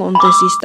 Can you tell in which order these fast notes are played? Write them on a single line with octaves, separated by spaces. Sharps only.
B5 D6 E6